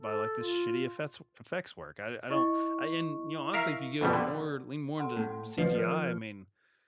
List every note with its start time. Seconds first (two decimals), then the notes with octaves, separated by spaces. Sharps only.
0.02 A4
0.40 F4
2.30 E4 D#5 C#6
3.54 A#4 E5 F5
4.01 F2 B2 G3
4.13 D3
4.98 A4 F#5 C6
5.17 A2
5.58 D#3 F3 A3 B4
5.75 A#4 F6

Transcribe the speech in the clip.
by like this shitty effects effects work." I I don't. I and you know honestly, if you go more lean more into CGI, I mean,